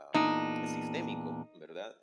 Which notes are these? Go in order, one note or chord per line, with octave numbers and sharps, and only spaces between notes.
E2 A#2 D4 D#4